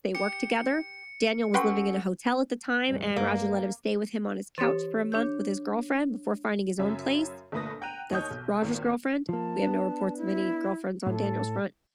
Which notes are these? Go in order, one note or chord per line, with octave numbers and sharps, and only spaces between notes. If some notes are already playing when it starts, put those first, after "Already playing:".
G4 C#7
C#4 F#4 A4 B4 G5 C6
E2 A2 G3
G2 A3 A#3 F#5
E3 G4 C#5 C6 A6
D4 C#5 G6
F#2 C#3 E5
G1 A#2 A3 B4 D#6 A#6
F#5 G5 A#5 F#6 D#7 F7
D#2 D#4 C#5 D#6 G6
B1
G#1 A#2 D#3
F3 A#3 A5
B3 D4
E4
A2 A4